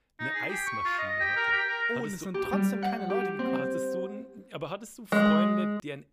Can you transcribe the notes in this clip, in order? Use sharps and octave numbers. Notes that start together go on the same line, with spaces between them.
D#4
G#4
G4
C#6
F4
D#5
G4
A#4
G4
A#4
G4
G3
F#5
G4
C4
G#3